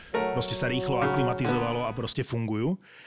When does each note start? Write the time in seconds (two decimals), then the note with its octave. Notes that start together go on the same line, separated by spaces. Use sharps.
0.14 F#3 A3 A#4
1.02 C#3
1.44 D3 B3